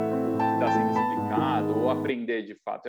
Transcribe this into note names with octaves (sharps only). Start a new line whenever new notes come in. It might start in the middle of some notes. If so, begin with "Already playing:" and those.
Already playing: A2 E3 A3 C4 E5 F#5
C4
A2
G5 A5
E3
G5 A5
A3
B3 A5 B5
G#2
D#3
G#3
B3